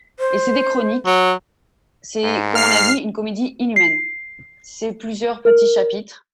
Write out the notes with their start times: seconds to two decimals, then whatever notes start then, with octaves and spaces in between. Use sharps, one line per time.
0.19 C5
1.07 F#3
2.24 G#2
2.55 F6 C7
3.76 C7
5.45 A#4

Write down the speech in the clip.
Et c'est des chroniques. C'est, comme on a dit, une comédie inhumaine. C'est plusieurs petits chapitres.